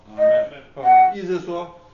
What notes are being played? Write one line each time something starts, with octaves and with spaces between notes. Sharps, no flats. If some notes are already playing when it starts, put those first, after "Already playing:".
D#5
F#5